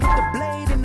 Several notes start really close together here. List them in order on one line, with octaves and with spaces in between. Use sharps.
C6 A5 G#6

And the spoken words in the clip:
with the blade and